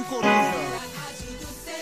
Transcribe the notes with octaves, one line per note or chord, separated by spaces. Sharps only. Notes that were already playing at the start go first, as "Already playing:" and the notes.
Already playing: F#4
G#3 C#4 G#4 B4